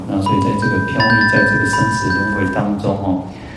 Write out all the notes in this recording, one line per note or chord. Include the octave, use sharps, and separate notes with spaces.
B5
G6
B5 A6
G6
A6
G6
B5
G6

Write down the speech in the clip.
那所以在这个飘溺在这个生死轮回当中哦，